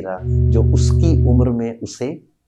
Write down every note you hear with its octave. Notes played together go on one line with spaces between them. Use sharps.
D#2 B2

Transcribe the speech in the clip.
रहा जो उसकी उम्र में उसे